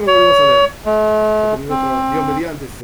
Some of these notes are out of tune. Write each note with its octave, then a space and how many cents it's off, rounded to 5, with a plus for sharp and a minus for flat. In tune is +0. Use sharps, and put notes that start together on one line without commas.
C#5 +30
A3 -45
C4 +20